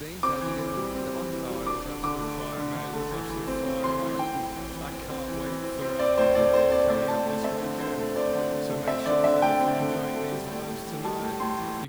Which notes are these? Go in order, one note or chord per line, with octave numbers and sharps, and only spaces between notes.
C4 D6
E3
E3
G3
C4
E3
E3
G3
D4 D6
D3
D3 D6
A3
D4
D3
D3
A3
E3
E3
C4
C4
E3 C6
E3
C4 G5
C4
E3
E3
C4
C4
E3
E3
C4
C4
C4 D5
A2 C5
A2 D5
A3 C5
C4 D5
A2 D5
A2 A5
A3
C4 E5
D3
D3 C5
A3
C4 D5
D3
D3
A3
C4 E5
D3 D5
D3 E5
A3 G5
C4
D3
D3
A3
G3
A2
A2
E3
G3 A5
A2
A2 C6
E3